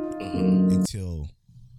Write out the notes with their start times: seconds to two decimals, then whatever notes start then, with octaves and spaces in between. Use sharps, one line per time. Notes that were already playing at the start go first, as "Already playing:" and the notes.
Already playing: D#4 F4
0.33 F#2 D3 F#3 A#3